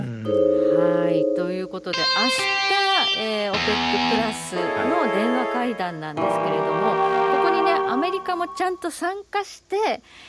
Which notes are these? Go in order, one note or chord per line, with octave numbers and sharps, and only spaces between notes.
D#4 E4 G#4 A4 C5 C#5
C5
G4
E2
E4 G#4 A4 C#5 D#5 F5
E3 G3 A#3 G4 C#6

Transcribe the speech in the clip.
うん、はい。ということで明日 えー、OPEC プラスの電話会談なんですけれども、はい、ここにね、アメリカもちゃんと参加して、